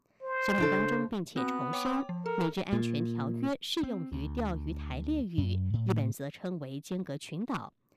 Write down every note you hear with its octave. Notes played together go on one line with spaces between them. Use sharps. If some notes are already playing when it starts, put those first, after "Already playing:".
C5
C#3 D4 A4
B3 C4 F#4 F#6
C#5 G5 D6
F3
A4 A#4
A#2
C4
D2
F#2
A2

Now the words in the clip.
声明当中，并且重申美日安全条约适用于钓鱼台列屿，日本则称为间隔群岛，